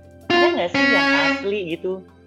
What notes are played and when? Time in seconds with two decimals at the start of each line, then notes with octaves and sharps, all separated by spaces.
0.30 F4
0.75 C#4